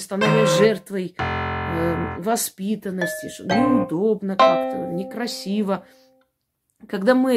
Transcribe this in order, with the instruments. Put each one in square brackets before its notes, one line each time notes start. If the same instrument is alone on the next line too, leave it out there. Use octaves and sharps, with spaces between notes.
[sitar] D#2 C5
[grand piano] F1
[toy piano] D#5
[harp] A#1 C4 [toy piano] C#5 F5 G5
[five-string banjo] C4 E5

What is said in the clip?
становясь жертвой э, воспитанности, неудобно как-то, некрасиво, когда мы